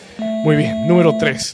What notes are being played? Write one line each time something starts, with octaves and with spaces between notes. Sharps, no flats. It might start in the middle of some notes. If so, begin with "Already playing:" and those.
A3 E5